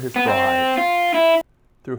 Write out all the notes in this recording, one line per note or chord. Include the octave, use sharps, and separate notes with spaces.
B3
C4
F4
E4